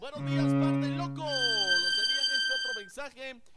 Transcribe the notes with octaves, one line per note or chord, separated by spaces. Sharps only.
C#3
G6